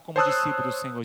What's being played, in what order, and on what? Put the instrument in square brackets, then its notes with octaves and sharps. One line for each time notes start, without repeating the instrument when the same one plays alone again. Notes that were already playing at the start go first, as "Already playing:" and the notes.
[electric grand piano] C5 C#5 A5 D#6 E6 F#6